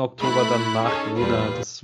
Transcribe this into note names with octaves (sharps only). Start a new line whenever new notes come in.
A3 E4 B5 F#6
C#4 D#4 G#4 A4 C#5
E2 A#2 G3 F4 B4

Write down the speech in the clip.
Oktober dann nach Jena. Das